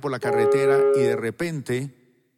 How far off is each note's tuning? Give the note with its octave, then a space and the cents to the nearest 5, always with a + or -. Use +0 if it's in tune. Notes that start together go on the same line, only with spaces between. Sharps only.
G#4 -20 C#5 +0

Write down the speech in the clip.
por la carretera y de repente